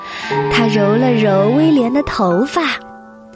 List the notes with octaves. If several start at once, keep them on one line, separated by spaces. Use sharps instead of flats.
D3 G#4 A#5